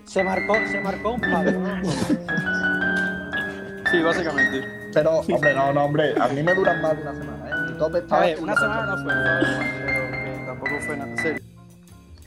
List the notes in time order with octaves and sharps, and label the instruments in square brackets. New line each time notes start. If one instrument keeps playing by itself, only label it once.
[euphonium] G3 [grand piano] B6
[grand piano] C7
B6
[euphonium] F#3 [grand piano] A6
[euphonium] F3
[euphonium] F#3 [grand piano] G#6
[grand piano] F#6
F#6
G6
[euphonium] G3 [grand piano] G#6
[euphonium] G3 [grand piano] A6
[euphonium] G#3 [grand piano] A#6
[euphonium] E3
[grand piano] A#6
[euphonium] D#3
[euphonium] D3 [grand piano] A#6
[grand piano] G#6
[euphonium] E3 [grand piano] F#6
[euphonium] C#3 [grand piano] F6
[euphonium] C3 [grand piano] G6
[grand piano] G#6
G#6
[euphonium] C3 [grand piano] C7
[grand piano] C7
C7
[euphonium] A#2 [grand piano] B6
[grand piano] B6